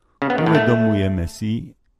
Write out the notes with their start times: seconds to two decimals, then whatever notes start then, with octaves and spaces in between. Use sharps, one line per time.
0.22 C#3
0.30 B3
0.38 D#3
0.46 A2
0.55 A3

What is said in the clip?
uvedomujeme si,